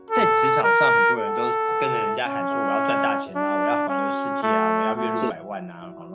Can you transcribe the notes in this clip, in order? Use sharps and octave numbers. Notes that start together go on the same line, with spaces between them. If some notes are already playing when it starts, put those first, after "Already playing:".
A4
A#4
A4
C#4
D4
C#4
A3
A3